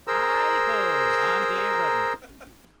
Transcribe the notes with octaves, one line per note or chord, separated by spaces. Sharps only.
G#4 A#4 C5 A#5 E6